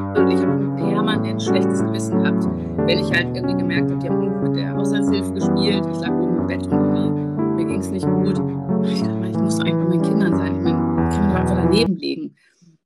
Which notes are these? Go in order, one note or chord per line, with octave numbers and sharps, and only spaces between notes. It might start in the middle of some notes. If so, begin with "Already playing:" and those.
Already playing: G2
F#3 C#4 F#4 A4
C#3
E3 G3 B3
A2
G3 C#4 F#4 A4
A2
F#3 A3 C#4 E4
E2
D3 A3 D4 G4
B2
F#3 C#4
C#3
G3 C#4 G4
C#3
G3 C#4
F#2
E3 G3 B3
E3
B3 D4 G4
F#2
D3 G3 B3 D4
D3
A3 E4 G4
F#2
D3 F#3
C#3
F#3 A3
A2
E3 A3 E4
E3
G3 C#4 G4
F#2
E3 B3
E2
B2 F#3
E3